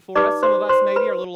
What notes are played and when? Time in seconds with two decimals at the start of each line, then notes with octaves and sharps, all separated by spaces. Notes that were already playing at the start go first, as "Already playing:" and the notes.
0.15 D#4 G4 B4 D5 D6
0.43 C5 C6
0.69 C5 C6
0.96 B4 B5